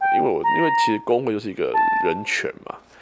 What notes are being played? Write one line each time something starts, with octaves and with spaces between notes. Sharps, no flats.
G5
A#5
A5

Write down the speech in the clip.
因为我因为其实工会就是一个人权嘛。